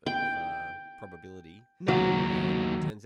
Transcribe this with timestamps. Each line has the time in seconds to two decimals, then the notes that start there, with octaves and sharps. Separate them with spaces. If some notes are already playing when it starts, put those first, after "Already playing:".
0.06 G5
1.88 D#2 C#3 F#3